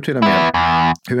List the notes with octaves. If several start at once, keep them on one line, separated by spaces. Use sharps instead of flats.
B3 E4
E2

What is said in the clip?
till och med, hur